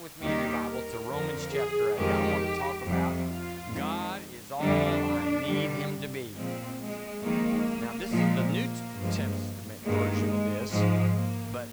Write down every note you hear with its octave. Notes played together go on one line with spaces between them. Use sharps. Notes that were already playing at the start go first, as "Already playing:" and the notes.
D#2 D#3 G3 G4
A#4
F2 D3 F3 A#4
G#4
F2 D#3 G#3 G4
F2 C3 G3
F4
F2 D#3 G#3
F2 D3 G3 D4
G2 D3 G3
A#2 F3 G#3 C4
G#3
F2 D#3 G#3 A#3
A#2 F3 G#3
A#3
G2 F3 G#3
G2 D#3 G#3 A#3
G#3
G#2 F3 G#3
A#3